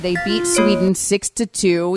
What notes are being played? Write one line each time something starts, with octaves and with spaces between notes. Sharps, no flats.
F5 A6 B6
F4
A#3 C#5 D7